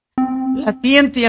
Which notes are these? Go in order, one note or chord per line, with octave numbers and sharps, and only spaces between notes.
C4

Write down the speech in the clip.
La ciencia